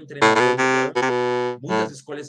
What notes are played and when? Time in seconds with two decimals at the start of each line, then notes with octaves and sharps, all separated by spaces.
0.21 A2
0.35 A2
0.39 B2
0.58 C3
0.95 B2
1.02 C3
1.10 B2
1.70 A2